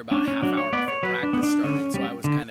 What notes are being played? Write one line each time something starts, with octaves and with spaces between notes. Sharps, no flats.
C#4 D4
C#4
F#3 D4
C#5
B3 D5
C#5
F#3 B4
D4
B3
D4
D3 C#4
G3 C#4
D3